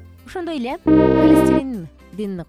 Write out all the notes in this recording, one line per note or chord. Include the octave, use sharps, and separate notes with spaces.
C2 D#4